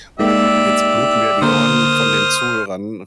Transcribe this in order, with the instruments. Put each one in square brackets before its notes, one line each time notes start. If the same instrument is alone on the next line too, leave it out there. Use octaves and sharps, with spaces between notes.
[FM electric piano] G#3 A#3 D#4 [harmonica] G4 D5 E5
[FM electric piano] D3 A#3 A#4 [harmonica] C5 D#6 F6